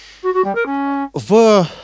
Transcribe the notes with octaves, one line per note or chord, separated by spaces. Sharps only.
F#4
F#4
G3
A#4
C#4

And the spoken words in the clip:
В